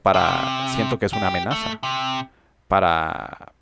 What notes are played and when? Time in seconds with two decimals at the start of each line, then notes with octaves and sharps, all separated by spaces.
0.14 C3
1.13 G4
1.51 A3
1.83 C3